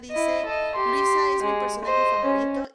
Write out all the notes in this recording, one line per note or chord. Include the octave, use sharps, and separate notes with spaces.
E4 D#5
A4 D#5
G4 C6
G#3
C5 D#5
C#4